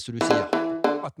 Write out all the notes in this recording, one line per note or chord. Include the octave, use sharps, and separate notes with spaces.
E3
D3
E3
D3